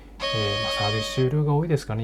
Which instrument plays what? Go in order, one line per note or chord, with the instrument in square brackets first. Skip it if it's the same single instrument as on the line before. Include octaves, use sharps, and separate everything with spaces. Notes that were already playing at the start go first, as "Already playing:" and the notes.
[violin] C#5 D#5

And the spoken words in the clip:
えー、まあ、サービス終了が多いですかね。